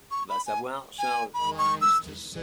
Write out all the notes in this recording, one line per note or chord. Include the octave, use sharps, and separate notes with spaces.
C#6
B5
G#5
G#5
B5
C#6
E6